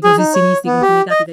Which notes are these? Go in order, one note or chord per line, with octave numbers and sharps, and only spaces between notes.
G#4
D#4
C#5
B3
G4
D#5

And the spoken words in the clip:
professionisti con cui mi capita